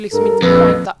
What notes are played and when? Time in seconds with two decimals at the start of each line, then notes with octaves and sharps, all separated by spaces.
0.13 G2 A4 A#4
0.42 A#1 F2 B4